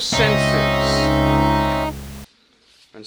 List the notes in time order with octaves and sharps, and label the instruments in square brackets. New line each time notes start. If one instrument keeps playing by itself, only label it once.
[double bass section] C#2 [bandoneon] C4 C#4 E5 [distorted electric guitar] D#4